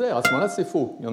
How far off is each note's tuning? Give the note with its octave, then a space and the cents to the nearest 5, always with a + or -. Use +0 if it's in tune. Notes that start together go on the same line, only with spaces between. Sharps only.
F5 -5